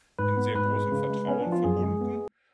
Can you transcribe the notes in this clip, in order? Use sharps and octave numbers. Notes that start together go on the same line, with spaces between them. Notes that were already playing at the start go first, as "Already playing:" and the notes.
G#2 B4
B3
G#2 B4
G#3
C#3
G#3
B3 C#4
D4
F3
F4
F#2 G#4
G#3
B3